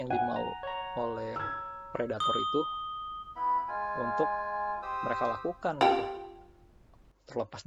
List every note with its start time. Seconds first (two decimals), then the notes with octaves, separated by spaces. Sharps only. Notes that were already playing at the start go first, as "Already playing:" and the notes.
0.10 F#5 G#5
0.36 A#5
0.63 C#5 A#5
1.36 E6 G#6
2.20 D#6 G7
3.36 B3 E4 B5
3.68 G#3 F4 G#5
4.82 G4 C5 D#6 E6
5.81 F4 G4 G5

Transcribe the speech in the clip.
yang dimau oleh predator itu untuk mereka lakukan gitu terlepas